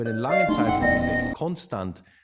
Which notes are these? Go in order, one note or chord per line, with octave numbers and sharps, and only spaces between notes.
C#5
G4 D5 D#5 F5
A3 D4 D#4 C6
E1 A2 F#5 G5 E6
D#1 B3 D5 D#5